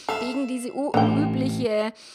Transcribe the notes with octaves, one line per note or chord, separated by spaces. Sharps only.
A4 E5 F5
A1 D3 G5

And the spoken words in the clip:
gegen diese übliche